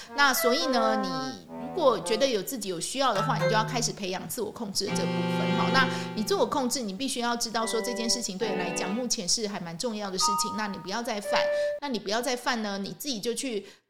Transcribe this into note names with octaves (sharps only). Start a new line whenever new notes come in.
A#3
E5
C4
E2
F3
D#3 G#3 A4 E6
F#3 C5
B2 F3 G4
G3 B5
D2 E3 G3 B3 A4 A5
A#5 D#6
D5